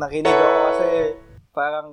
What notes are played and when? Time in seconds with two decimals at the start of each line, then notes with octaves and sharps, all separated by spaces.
0.25 E4 A4 B4 C#5 F#5 A#5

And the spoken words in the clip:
nakinig ako kasi parang